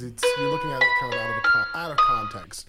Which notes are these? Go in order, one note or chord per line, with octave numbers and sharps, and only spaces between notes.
B4
B5
C#5
F6
D#6